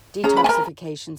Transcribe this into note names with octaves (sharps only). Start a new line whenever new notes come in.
C#4 G#4 A#5
B4 B5
G#5
A#4 A#5